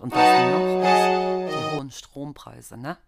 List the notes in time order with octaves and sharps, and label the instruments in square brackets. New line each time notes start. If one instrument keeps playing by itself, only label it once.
[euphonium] F#3 [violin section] D#4 F#4 B4 F#5 A5
[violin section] G#4 D#5 F#5 A5
[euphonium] D#3 [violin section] D#5